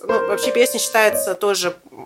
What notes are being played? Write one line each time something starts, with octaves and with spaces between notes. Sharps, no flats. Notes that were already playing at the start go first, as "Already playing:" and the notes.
A#4 C5
C5 D5
D5
C#5 D#5